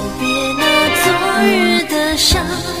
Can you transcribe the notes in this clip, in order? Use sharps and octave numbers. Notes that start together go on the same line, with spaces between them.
D#6
D5
F4
A3